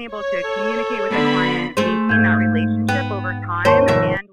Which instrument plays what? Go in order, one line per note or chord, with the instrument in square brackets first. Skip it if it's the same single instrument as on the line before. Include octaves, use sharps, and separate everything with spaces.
[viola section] C#5
[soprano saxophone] A4
[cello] D3 [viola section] B3 B5
[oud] A3 G#4 C5
[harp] G#2 F5 [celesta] G6 G#6
[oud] B3 [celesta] G5
[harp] D#2 [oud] C5 [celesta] C#5 A5 C#6
[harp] F1 [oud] B2 D#3 E5